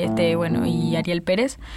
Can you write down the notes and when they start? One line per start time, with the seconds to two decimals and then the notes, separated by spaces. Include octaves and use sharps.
0.04 A2 F#3
0.19 D4
0.34 A3
0.50 A#2 A3
0.65 F#3
0.81 A3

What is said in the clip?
este, bueno, y Ariel Pérez.